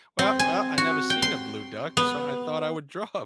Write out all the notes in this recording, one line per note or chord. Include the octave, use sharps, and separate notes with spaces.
C4
G#5
F#4
G5
C6
B3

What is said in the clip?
"Well, well, I never seen a blue duck, so I thought I would draw a